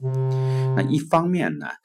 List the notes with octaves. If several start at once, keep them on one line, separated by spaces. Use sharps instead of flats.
C3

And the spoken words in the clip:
那一方面呢，